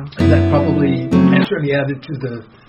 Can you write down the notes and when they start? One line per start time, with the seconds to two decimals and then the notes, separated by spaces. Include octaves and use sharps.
0.19 F#2 D3 F#3 B3 E4
1.11 C#3 F#3 A3 C4